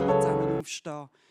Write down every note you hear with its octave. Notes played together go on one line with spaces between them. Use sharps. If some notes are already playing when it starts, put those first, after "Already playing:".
Already playing: C#2 C#3 F#3 G#4 B4
A4 C#5